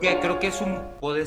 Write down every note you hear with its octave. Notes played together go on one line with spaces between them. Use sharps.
D4 F4 G#4 C#5 F#5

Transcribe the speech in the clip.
que creo que es un puede